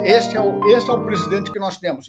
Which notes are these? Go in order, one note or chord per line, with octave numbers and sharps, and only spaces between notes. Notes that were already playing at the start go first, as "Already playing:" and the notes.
Already playing: A#2 G3 A#3 D#5
F5
C3 G3 D4 G5
C6
G2 D#3 A3 D6
D#6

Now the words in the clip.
Esse é, o, esse é o presidente que nós temos.